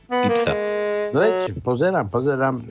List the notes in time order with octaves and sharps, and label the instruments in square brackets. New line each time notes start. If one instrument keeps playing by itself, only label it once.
[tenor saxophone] B3
A#3
G#3
F#3